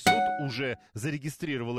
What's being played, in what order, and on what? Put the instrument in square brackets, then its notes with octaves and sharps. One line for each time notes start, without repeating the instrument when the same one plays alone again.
[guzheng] F#5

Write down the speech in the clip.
суд уже зарегистрировал